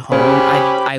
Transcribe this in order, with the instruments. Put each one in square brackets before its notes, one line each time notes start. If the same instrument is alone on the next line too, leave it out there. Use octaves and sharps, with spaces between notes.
[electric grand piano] C#3 [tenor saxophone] C#4 [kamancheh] G4 B5 [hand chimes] C5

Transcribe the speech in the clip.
home, I I